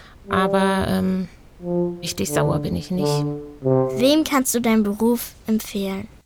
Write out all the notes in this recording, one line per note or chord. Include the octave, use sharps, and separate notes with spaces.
G3
F3
D3
D3
C3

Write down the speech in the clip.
Aber ähm, richtig sauer bin ich nicht. Wem kannst du deinen Beruf empfehlen?